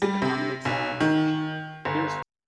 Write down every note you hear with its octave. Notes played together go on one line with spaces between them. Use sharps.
G3
C3
B1
D#3
G1